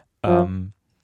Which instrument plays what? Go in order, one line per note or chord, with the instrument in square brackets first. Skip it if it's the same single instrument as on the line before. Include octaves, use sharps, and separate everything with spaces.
[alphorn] F3